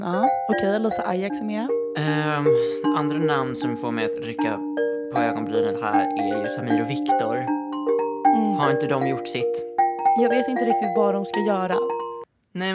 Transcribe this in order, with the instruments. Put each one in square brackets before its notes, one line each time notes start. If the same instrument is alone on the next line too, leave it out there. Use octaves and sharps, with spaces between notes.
[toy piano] C5
G5
F5
F4 D5
C5 F5
D4
G4 A#4
D4
G4 A#4
D4 C6
A#4
D4
A#4
D4 A#5
A#4 D5
D4 F5
A#4
D4 G5
F5
G4 C5
D5
D4 F5
G4 C5 G5
D4 A#5
C6
G4 A#4
A#5
D4 G5
G4 A#4 D5
F4 F5
A#4
F4 G5
A#5
G5
A#4
D5
F4 F5
G5
F5
A#4
F4 A#5
A#4 C6
A#5
C6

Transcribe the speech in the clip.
ja, okej, Lisa Ajax är med. Ehm, andra namn som får mig att rycka på ögonbrynet här är ju Samir och Viktor. Mm. Har inte de gjort sitt? Jag vet inte riktigt vad de ska göra. Nej,